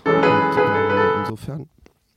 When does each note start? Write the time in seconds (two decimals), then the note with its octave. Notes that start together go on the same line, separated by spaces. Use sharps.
0.06 F#2 E3 G#3 C#4 A4
0.23 G#4 B4
0.57 G#4 B4
0.74 A4
0.90 B4
0.97 A4